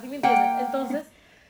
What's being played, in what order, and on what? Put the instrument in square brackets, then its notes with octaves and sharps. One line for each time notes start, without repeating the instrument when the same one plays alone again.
[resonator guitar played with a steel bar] A#3 F#5 G5